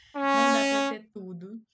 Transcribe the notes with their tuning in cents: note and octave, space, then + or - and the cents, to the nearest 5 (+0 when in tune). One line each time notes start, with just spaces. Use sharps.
C#4 -5